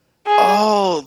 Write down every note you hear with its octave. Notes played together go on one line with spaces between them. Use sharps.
G#4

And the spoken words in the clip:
Oh,